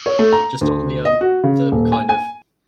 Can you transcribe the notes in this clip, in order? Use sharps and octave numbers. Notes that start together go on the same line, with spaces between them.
C#5
A3
A#5
D2
D#5
F#4
C#3
D#1
G#5
G#5